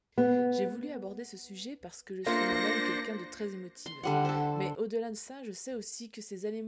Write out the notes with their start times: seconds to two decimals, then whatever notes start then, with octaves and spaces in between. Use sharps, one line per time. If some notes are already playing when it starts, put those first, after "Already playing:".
0.18 B3
2.26 A#3 D4 F4 C5 A#6 C#7
3.86 C6
4.03 D3 G3 F#5
4.25 A4 C5